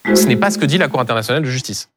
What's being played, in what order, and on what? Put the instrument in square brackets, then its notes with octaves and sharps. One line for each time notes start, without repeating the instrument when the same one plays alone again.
[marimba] G#3 A3 E4 F#4 G#4 C5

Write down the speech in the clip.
Ce n'est pas ce que dit la Cour internationale de justice.